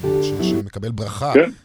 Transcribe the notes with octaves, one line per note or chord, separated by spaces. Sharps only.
D3 G4 A4
F#3 B3 E4